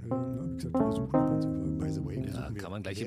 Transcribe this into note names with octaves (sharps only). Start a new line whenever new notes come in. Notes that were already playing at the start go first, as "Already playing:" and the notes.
Already playing: F#2
C3 C4
C2
E2
E2
C4
C2 A3 C#4
C2
D#3 C4 D#4
D#3
D#2
D#2
D#3
C#2
C3
C2